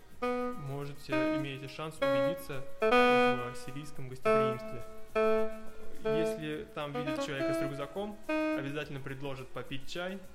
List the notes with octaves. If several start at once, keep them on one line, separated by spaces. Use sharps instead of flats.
B3
D#4
C#4
A3
B3
A3
A3
A3
B3
D#4
C#4
E4
D#4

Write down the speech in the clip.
можете, имеете шанс убедиться в сирийском гостеприимстве. Если там видят человека с рюкзаком, обязательно предложат попить чай,